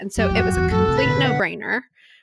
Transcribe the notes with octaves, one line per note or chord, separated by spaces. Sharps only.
F#2 G4
F#2 A2 F#4
F#2
E2 G2 F#4
F#2 A2 A4
A2 C3
B4
B2 D3
F#5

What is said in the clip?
And so it was a complete no brainer